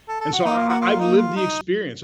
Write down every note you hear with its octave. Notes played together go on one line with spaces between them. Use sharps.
A4
A4
F#4
A#3 D#4
F4
F#4
F4
D#4
F4
D#4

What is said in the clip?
And so I, have lived the experience.